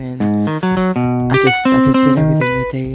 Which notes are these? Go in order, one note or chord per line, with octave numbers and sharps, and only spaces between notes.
G#2
D#3
F#3
F#3
B2
G4
F#5
C4
C4
D#3
B4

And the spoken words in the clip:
and I just I just did everything that they